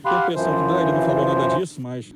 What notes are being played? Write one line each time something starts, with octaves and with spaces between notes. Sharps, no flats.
G4 F5 F#5 B5 C6
F#2 E3 F3 C5